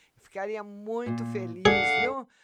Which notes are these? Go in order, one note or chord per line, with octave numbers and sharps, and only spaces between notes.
A#2
D4 G#4 A4 D5 F5 F#5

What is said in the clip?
Eu ficaria muito feliz, viu?